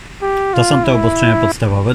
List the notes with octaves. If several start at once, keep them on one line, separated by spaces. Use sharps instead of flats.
G4
F4
E4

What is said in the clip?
To są te obostrzenia podstawowe.